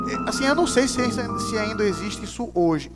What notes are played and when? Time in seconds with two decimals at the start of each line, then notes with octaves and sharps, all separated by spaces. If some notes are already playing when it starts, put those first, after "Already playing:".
Already playing: C3 F3 G#3 B3 D#6
0.14 E6
0.35 F6
0.42 E6
0.49 F6
0.65 E6
0.97 G#2 D#3 G3 A#3 D#6
1.28 D6
1.55 F6
1.60 E6
1.91 E6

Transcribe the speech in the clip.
assim, eu não sei se, se ainda existe isso hoje.